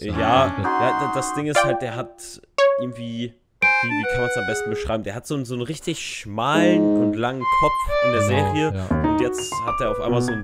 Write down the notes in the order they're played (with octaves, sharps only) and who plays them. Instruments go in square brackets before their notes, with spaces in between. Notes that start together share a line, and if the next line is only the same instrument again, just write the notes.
[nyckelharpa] C#4 D4
[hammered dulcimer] D#4 F#4 G#4 [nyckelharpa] C6
[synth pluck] F4 D5 G5
C#5
[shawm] C5 [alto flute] G#5 [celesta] D7
[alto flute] D4 [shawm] A5
[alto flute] B4 [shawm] F#5
[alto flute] G#4
[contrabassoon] G#2
[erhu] C6
D5
G#4
[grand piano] D#2
D#4
F#4
F7
C6
D6
B4
B2
G#6